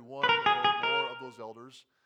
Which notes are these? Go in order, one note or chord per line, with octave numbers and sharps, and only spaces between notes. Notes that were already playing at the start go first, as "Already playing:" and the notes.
B4
A#4
G#4
G#4
A#4